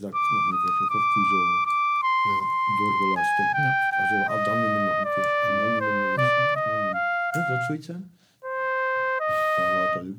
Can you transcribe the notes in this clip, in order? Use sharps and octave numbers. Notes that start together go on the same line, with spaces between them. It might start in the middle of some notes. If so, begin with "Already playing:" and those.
D6
D#6
D6
D6
C6
C6
G#5
G5
G5
D#5
D5
C5
D5
D#5
F5
F5
C5
D#5